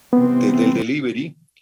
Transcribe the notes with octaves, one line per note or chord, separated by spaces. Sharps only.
C3 E3 G3 B3 C4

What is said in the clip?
del delivery